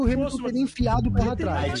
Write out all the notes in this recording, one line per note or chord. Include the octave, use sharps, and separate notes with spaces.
D#3
C3
A#2
G2
F2